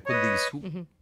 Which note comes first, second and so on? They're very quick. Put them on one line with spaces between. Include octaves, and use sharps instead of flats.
C#5 D#5 B4